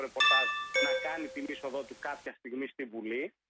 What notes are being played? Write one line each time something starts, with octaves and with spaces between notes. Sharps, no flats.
D6 A6 E7
C5 C#7